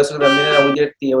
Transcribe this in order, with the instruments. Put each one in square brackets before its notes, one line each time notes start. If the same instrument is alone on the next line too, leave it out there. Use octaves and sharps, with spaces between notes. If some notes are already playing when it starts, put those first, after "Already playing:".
[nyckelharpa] G4